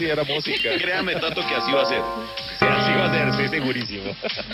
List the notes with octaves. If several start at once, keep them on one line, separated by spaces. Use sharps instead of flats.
F7 G7
A#3 F4 G5
C#5
C2 G#3 G4